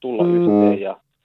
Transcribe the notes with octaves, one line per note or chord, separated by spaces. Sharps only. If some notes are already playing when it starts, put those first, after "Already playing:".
F3
G#2